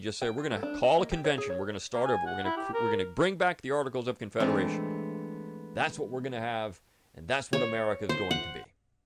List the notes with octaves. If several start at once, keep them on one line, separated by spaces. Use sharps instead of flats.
G5
F4
A3
D4
D#5
A#3
G4
C#5
G#4
C#5
A#3
G#5
F#5
E4
G4
A#4
E3 G#3 A3 B3 C4 D4
C#5
C5
F#5